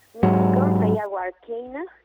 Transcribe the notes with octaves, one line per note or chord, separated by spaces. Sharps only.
G#2 F#3